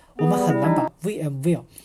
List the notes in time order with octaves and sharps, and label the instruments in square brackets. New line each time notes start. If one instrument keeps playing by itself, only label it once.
[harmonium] B3 [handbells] G#4
[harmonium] G3
[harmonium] G3 [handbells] E4
[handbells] D4 [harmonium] D#4